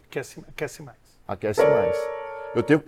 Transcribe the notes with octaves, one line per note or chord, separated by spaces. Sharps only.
A4 A#4 C#5 D5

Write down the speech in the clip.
Aquece, aquece mais. Aquece mais. Eu tenho que